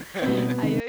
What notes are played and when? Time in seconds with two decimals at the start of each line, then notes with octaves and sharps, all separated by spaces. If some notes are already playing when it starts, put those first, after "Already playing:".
0.22 C4
0.26 B2 G3 A#3 B3
0.62 C3 D#3 G#3